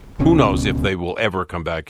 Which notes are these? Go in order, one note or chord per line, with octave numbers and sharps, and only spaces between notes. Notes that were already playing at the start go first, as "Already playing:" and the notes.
D1 C#2 B2 C#4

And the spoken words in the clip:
who knows if they will ever come back.